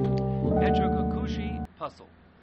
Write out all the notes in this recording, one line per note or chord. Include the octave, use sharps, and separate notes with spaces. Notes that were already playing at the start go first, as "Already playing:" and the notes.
Already playing: C2 C3 G3 G4
D#2 D3 F#3 A3
D#5
F#5